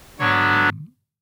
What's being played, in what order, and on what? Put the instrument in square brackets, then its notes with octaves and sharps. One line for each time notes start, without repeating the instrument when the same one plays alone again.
[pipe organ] D3 F#3 B3 D4 C#5